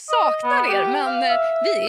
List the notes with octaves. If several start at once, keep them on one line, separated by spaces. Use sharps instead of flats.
D#5
B3
G4
F5
E5